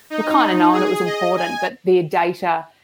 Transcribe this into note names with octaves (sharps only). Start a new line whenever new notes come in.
D#4
G#4
D#5
G#5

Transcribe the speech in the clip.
We kind of known it was important, but their data